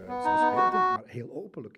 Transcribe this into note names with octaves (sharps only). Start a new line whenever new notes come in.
B3
D#4
B3
F#4
F#4